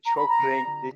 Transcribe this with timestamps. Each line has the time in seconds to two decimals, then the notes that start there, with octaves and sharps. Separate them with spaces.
0.06 A#5
0.17 B5
0.29 A#5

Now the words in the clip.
Çok renkli,